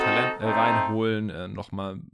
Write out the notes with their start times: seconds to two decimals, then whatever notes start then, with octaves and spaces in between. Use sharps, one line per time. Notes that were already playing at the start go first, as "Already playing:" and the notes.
Already playing: C4 D#4 F#4 A4
0.41 A3 C4 D#4